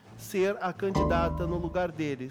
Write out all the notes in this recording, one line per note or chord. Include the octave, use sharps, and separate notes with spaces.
G1 D2 D#3 D5 B5 C6